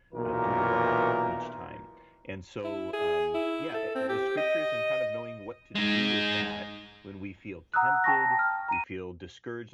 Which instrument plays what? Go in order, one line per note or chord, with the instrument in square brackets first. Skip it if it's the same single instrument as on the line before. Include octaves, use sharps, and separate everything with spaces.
[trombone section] B1 A#2 E3 A#4
[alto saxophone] E4
G#4
E4
A4
C4
G4
D#5
[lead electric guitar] G#3 D#4
[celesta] F#5 A#5 D#6 E6 F#6
G5 A5 C#6 A#6
F6
A#5 D#7